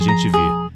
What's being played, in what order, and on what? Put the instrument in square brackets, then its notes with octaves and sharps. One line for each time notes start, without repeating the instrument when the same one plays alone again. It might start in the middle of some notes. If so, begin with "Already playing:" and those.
Already playing: [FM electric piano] F3 [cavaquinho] G#4
[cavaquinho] A#5
G#4